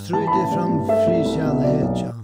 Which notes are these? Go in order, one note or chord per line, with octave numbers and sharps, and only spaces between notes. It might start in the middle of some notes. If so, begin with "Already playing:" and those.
E3 A5
B5
A1 A5
G3
G2
A3 E5
C2
C2
B2
F#3 D5
B1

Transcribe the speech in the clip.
Strøy til fram fri kjærlighet, ja.